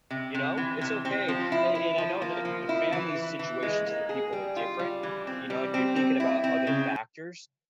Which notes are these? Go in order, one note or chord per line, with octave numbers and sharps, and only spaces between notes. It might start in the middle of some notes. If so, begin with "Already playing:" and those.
C3
C3
E3
C3
C4
F3
E4
E4
F3
A#3
F3
E4
E3
E3
E3
G#3
A#3
G#4
G3
F4
G3
E3
C4
G3
C4
C4
E4
C4
C#3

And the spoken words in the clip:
You know, it's okay. And I know that the family situations for people are different, you know, and you're thinking about other factors.